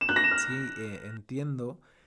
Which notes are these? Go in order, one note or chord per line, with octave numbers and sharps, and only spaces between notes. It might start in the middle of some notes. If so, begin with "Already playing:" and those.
E7
F#6
A#6
E7
F6